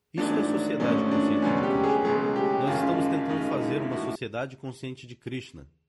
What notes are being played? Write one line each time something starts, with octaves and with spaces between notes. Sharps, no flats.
A1 G#2 D#3 F#3 D4
A1 G#2 D#3 F#3 C#4
D4
C#2 B2 F#3 C#4
G4
G#4
C#2 B2 F#3 G#4
G4
G#1 F#2 C#3 F4
G#1 F#2 C#3 D#4
E4
A2 E3 F#4